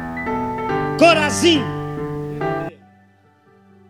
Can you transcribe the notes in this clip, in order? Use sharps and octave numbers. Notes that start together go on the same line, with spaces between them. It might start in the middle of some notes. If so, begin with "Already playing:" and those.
Already playing: E2
B2 A4
A4
D3 G4
G2
D3
D3
E3 G4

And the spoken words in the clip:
Corazim, uma aldeia.